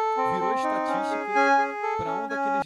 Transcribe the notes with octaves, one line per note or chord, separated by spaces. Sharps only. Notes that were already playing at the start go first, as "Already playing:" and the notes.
Already playing: A4
C4
C4
D#4
C#4
G#4
C#4 G#5
G#4
A4
C#4
C#4 G#5